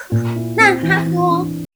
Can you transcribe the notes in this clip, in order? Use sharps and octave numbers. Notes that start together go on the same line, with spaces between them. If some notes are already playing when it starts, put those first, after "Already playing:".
A#2
E4
C4
E3
E3
D4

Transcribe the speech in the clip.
那他说，